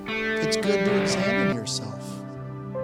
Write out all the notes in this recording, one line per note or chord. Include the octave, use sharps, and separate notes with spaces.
A3
G3
C3
D3
F3
G3